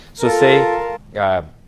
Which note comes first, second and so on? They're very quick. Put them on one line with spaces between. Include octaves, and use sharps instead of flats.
A#4 A4 F4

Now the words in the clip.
So say uh,